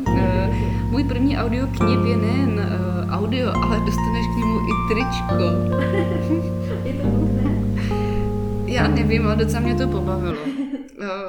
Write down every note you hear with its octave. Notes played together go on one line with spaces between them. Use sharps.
A#1 G#2 F3 A#3 A#5
G2 F3 G#3 D6
A#1 A#2 F3 A#3 C6
A#5
C6
D6
G5
G2 F3 A#3 D5
C5
G#1 G#2 G3 A#3
G#4
D#2 D3 G#3
F4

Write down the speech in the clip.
Knipy, eh, Můj první audioknip je nejen eh, audio, ale dostaneš k němu i tričko. je to nutné? Já nevím, ale docela mě to pobavilo.